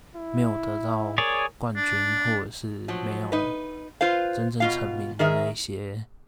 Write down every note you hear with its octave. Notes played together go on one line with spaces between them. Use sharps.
E4
G#4 A#4 C#5 D5
D4
F3 F#3
D#4 B4
F4 B4 C5 F5
B2 F4 F5
D#3 G#4 A#4 E5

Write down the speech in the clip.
没有得到冠军，或者是没有……”真正成名的那一些